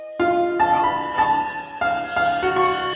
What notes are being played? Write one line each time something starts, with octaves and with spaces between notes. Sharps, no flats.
F4
A5
B5
A5
F5
F5
F#4
C#6